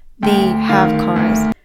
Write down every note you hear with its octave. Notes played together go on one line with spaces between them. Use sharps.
D2 G5
D#3 F5
D2